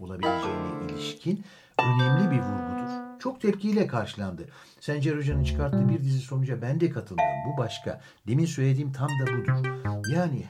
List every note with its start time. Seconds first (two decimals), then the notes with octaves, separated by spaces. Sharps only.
0.23 E4 A#4 D#5 F5 G5 B5
0.43 D3 A3 G#4 C5 A5 D6
1.79 B2 A5 B5 D6 A#6
1.99 B3 C5 D6 G6
5.31 D2
5.73 A#2 G3
7.18 E5 F5 A5
9.08 A#5
9.26 G4
9.48 C3
9.64 G4
9.85 G#2
10.04 G6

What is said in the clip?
olabileceğine ilişkin önemli bir vurgudur. Çok tepkiyle karşılandı. Sencer Hoca'nın çıkarttığı bir dizi sonuca ben de katılmıyorum. Bu başka. Demin söylediğim tam da budur. Yani